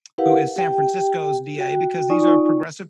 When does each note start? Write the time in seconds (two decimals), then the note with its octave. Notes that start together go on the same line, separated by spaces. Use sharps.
0.18 E4 G4 A#4 B4 F5 F#5
0.56 G4 G5
1.58 F#4 G5
2.10 D#4 F4 D5 G#5 C#6